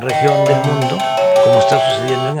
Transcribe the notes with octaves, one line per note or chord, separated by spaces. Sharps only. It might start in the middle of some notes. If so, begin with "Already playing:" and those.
D#3
G3
C3
A3
C4
A3
F#3
G4
A3
E3
G4
A3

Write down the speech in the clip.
región del mundo como está sucediendo en